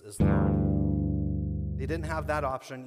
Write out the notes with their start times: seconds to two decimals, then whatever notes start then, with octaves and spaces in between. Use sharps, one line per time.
0.20 D2 G2 E3